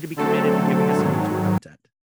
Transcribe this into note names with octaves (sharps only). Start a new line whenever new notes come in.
D3 F#3 A3 C4 A4
G#2 D#3 F#3